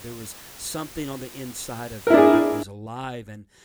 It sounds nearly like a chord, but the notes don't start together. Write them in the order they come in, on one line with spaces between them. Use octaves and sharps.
A#4 E4 D4 G#4